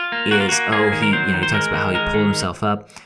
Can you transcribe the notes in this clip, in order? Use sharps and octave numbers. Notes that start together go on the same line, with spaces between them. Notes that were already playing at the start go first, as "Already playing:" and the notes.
Already playing: F4
A#3
A#3 F#4
F4
A#3 F#4
A#3 G#4
D#3
A#4
F#3 C5
D#3
C5
G#3 A#4
D#3
G#3 A#4
D#3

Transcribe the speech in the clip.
is, oh, he, you know, he talks about how he pulled himself up.